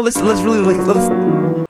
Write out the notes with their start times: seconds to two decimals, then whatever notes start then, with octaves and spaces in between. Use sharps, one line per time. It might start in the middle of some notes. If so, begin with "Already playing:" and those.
0.15 G2
0.31 G2
0.47 G2
0.63 F#3
0.78 F#3
0.95 A#3
1.11 F#3
1.27 D#3
1.42 E3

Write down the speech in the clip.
let's let's really let's, let's.